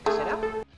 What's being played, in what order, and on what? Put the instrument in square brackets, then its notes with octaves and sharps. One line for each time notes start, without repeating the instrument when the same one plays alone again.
[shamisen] A3 [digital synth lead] G#4
[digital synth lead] A4